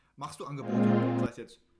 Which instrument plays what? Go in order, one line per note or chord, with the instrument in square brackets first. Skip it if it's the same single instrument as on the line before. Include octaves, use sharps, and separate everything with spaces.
[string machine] A#2 G#3 C4 F4